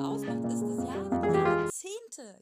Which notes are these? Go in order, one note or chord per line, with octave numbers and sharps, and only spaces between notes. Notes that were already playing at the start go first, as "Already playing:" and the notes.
Already playing: C#3
G#3
A#2
A#2
G#3
F2
G3
F2
G#4
E3
G4
G#3 F4